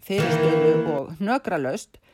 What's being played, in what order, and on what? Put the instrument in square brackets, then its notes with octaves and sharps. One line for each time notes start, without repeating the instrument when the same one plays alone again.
[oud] D#3 E3 A#3